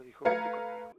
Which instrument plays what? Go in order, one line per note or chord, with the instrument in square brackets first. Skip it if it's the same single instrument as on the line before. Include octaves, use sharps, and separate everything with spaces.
[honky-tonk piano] A3 B4 F5 A#5 G#6 C#7